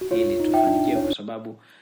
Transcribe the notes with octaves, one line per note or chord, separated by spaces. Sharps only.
F#4
F4 C#5
D#4
E5 G5
D4
C#4 C#5